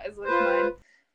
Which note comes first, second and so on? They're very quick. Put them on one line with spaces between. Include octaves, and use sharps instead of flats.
C5 B4 F4